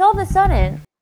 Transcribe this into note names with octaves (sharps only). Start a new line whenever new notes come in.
G2
D2
A#1
D3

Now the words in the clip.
all of a sudden,